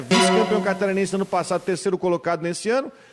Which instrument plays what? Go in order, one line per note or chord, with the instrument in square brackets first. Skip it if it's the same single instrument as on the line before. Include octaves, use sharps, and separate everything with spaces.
[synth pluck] F#3 F5 B5